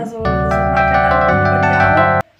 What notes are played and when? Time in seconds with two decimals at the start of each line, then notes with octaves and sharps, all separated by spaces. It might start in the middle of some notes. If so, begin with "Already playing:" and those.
0.25 D2 C3 F#3 D5 F#5
0.51 E5 G5
0.77 E5 G5
0.94 D5 F#5
1.11 C5 E5
1.21 E5
1.28 G2 D3 F#3 D5 F#5
1.45 E5 G5
1.63 F#5 A5
1.73 F#5
1.80 E5 G5
1.97 C5 E5